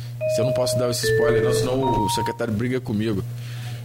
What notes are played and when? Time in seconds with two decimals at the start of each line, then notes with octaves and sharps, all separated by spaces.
0.21 D#5
1.03 A4
1.83 A#5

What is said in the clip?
Se eu não posso dar esse spoiler não, senão o secretário briga comigo.